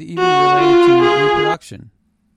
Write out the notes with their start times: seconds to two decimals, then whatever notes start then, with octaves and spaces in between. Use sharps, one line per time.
0.18 F#4
0.60 F4
1.02 G#4